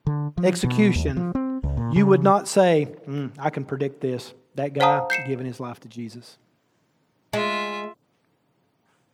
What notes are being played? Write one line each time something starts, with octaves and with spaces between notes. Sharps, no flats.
D3
F3
B2
D#2
F3
C4
C#2
A#2
C#3
C5 F5 F#5 A5 A#5 D#6
G6 C7 C#7 E7
G#3 F4 E5